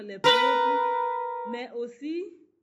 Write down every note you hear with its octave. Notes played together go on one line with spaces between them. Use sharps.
A#4 B4